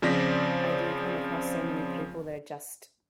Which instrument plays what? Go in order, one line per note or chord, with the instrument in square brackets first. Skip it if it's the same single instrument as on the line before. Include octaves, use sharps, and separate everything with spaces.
[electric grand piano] C#3 F3 C4 D5 A#6 B6